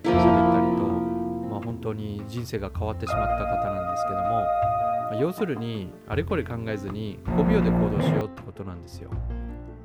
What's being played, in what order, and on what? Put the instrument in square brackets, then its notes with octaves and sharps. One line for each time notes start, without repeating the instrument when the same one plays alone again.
[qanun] F3 A#3 E4
[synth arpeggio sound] D#5 F5 D#6
[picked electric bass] A#1
D#3 E3 G3 C4